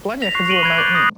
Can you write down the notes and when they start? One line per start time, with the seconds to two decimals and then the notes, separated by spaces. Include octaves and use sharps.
0.22 A#6 B6 F7
0.35 C#6 F#6 C7
0.48 C#6 C7 D7 D#7 F#7 G7
0.63 B5 F#6 G#6 D#7
0.78 D6 F#6 G6 A6
0.95 D#6 A#6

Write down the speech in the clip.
плане я ходила на, ну,